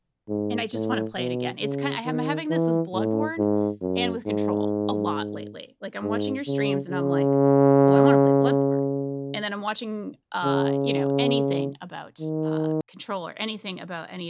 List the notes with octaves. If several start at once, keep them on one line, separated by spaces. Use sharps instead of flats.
G#2
A2
B2
C#3
D#3
E3
A2
G#2
F#2
G#2
G#2
C#3
C#3
C#3
D#3